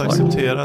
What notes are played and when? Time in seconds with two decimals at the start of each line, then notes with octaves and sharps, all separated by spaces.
0.06 C#3
0.10 E3
0.13 F4
0.16 G3
0.20 G4